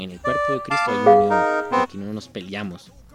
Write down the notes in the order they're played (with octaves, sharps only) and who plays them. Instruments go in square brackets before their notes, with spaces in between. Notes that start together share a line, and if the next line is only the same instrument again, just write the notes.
[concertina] D5
F5 A5 D6
B3
[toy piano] G#4 F5
[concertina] D#4 A#4
B3 C4